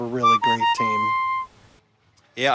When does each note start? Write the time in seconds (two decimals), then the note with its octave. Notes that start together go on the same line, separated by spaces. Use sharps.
0.23 D6
0.42 A#5
0.60 A#5
0.78 C6